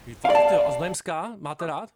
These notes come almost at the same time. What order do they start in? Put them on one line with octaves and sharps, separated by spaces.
F5 D5 A5